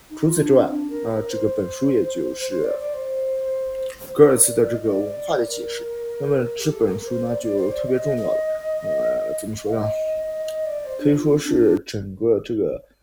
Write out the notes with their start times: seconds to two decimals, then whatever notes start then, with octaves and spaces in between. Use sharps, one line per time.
0.10 D#4
0.25 F4
0.40 D4
0.55 C4
0.70 D4
0.90 A#4
1.10 A#4
1.30 C5
2.49 C5
2.64 D5
2.79 D5
2.94 C5
4.28 A#4
4.43 D5
4.58 D5
4.73 D#5
4.88 D5
5.48 A#4
6.59 G4
6.68 A4
6.87 A#4
7.00 A#4
7.07 C5
7.27 D5
7.42 D5
7.57 C5
7.72 D5
7.87 D#5
8.17 D#5
9.66 F5
9.70 D#5
10.26 D#5
10.46 D#5
10.65 D5
10.85 C5
11.00 D4
11.15 F4
11.30 C4
11.45 D4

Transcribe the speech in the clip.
除此之外，啊，这个本书也就是格尔茨的这个文化的解释。那么这本书呢，就特别重要了。呃，怎么说呢？可以说是整个这个